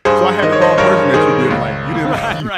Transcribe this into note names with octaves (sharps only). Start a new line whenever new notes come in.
G2 G#4 C5
D#3 D#5
C#5
C5 D#5
G2 A#4 C#5
D#3 G#4 C5
C#2